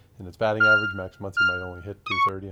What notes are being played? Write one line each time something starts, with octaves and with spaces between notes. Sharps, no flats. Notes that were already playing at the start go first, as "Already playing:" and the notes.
F6
F6
D#6
C#6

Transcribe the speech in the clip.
and it's batting average, Max Muncy might only hit 230.